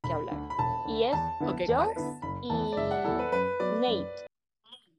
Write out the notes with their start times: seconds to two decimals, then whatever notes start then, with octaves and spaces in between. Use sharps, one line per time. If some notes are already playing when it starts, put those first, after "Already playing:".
0.04 E1 B5
0.31 D2 D3
0.50 B5
0.59 E1 A5
0.85 D2 D3
1.13 E2 A5
1.40 D3 B3 E4 B4
1.69 E2
1.96 D3 B3 E4 B4
2.22 F#1 B5
2.50 E2 E3 B3 E4 A5
2.72 D5
2.77 F#1 E5
2.91 F#5
3.04 E2 E3 B3 E4 A4
3.19 B4
3.32 F#2 B4
3.60 F#3 B3 D5
3.88 F#2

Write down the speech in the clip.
que hablar. Y es Ok, Joe ¿cuál es? y Nate.